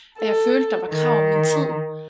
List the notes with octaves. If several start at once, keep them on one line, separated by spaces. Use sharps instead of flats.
A4
D#3